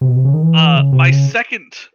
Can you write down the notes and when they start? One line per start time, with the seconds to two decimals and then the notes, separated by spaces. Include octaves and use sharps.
0.01 C3
0.08 B2
0.16 C3
0.25 C#3
0.34 D#3
0.43 E3
0.76 C#3
0.93 C3
1.11 C#3